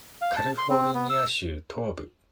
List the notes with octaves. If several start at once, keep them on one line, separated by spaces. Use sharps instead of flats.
F5
A5
C6
C4
B3
E6